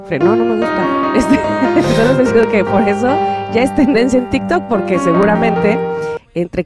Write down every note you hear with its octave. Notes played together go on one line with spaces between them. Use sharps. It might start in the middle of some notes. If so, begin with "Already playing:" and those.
Already playing: G3
A#2 F4
G3 D#4
C#4
G3 D#4
D#4
G#2 D#4
F4
G3 C5
C5
G#2 A#4
G#2 G4
G3 G4
G2
G3
G2
G3 F4
C#4
F2 D#4
G4
D#3 A#4
D#3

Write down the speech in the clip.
fría. No, no me gusta. Este, solo estoy diciendo que por eso ya es tendencia en TikTok, porque seguramente entre